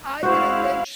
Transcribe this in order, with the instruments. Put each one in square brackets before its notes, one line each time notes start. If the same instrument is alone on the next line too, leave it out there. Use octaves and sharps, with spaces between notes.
[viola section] G#3 E4 F5 [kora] F#4 C5